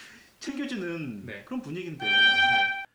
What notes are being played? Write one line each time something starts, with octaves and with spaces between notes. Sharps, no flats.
G5